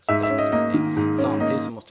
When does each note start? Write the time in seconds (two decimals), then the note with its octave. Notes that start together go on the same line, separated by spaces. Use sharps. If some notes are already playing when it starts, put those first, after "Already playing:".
0.09 G#2 E5
0.23 E5
0.30 C#4
0.38 D#5
0.52 A#3 D#5
0.74 D#3
0.97 G#2
1.18 C#4
1.40 A#3 D#5